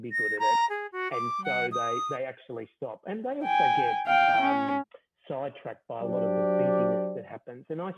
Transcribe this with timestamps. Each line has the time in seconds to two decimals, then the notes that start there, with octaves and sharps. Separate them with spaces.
0.12 A#6
0.39 A#5
0.69 G#4
0.92 F#4
1.11 D6
1.44 F#5
1.72 D#6
3.43 G5 G#5
4.07 F5 G5
4.42 C#4
6.02 F#3 D4 G4 C5 D5